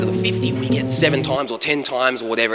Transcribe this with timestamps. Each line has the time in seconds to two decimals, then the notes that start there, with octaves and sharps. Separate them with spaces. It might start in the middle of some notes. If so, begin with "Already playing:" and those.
Already playing: A2 F#3
0.16 A2
0.42 C3
0.70 C3
0.98 D#3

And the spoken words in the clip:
of the 50, we get seven times or 10 times or whatever.